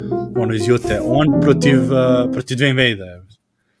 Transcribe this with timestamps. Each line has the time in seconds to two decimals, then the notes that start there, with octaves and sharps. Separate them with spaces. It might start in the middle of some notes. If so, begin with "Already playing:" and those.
Already playing: C2 B2 G#3
0.11 F4
0.35 F#4
0.60 F4
0.84 F4
0.99 D#4
1.08 E4
1.27 C#4
1.32 E1 E2 C3 E3 G#3 D4
1.62 B3
1.69 C4
2.05 C4